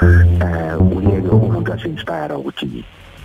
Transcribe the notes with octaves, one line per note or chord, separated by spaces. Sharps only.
F2
F#2
G2
A2